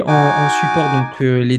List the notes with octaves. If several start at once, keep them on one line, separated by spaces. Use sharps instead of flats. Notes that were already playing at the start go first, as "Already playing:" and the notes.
D#4 F#4 G#5 D6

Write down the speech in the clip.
en, support donc les